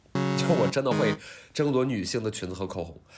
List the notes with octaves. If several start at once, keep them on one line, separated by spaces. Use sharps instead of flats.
C#3 F#3
D#3 G#3